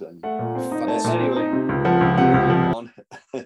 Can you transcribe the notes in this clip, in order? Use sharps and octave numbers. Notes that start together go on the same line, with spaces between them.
A3 F#5
A#2
C4
D#4
A3 A5
A#2
C4
D#4
C3
C#2
F3 F#5
C#2
C3 F#5
C#2
F3